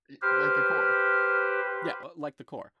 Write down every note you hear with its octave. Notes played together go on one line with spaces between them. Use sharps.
G4 B4 C5 F6